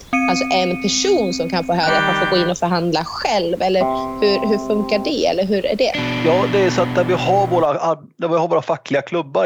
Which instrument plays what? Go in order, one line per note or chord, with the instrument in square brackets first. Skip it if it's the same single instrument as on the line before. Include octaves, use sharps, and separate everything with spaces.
[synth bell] C4 C#7 D#7
[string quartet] D#3 G3 G6 [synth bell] F#6
[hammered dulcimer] C3
[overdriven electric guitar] B2 D4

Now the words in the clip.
alltså en person som kan få högre, att man får gå in och förhandla själv? Eller hur, hur funkar det? Eller hur är det? Ja, det är så att där vi har våra, där vi har våra fackliga klubbar